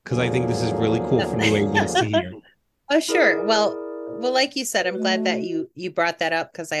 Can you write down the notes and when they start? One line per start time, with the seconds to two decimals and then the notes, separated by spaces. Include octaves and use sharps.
0.08 E2 D3 F3 F#3 A#3 G#4
3.09 E4 G#4 A#4 D5
4.77 F#4 B4
4.95 A3 F#4 D#5